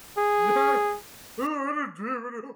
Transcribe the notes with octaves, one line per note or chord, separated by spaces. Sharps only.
G#4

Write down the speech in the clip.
no, I had a dream.